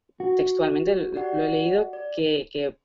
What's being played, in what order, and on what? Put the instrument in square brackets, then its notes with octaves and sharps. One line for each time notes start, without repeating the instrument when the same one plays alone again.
[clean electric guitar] F#4
[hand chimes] G4 D5 F#5
D5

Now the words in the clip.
textualmente lo he leído, que,